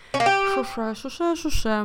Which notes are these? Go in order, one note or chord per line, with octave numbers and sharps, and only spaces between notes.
C#4
A#3
G4